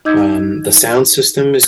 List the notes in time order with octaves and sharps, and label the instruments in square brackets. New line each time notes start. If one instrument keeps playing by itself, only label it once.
[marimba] D#4 D#5 D6 E6 G6 G#6